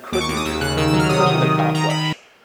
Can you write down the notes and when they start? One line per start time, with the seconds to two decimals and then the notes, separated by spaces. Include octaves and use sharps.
0.12 D#2 D6
0.21 C#6
0.29 D#2 D6
0.37 D#6
0.45 D#2 E6
0.61 C#3 F#6
0.77 D#3 E6
0.88 E6
0.93 F#3
0.99 F6
1.09 C3 D#6
1.26 D#3
1.42 D#3
1.58 D#3
1.74 D#3 A#5
1.90 D#3 B5